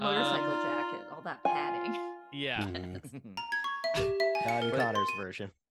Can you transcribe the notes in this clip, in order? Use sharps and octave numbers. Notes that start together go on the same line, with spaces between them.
D#4 F4 D5
F4 G#5
A#5
G#6
C#6
E5
G4
E5
G#5
C#7
A#4
A6
C6
D#7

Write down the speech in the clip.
Um, motorcycle jacket, all that padding. yeah, Mhm. Not in But- Conner's version.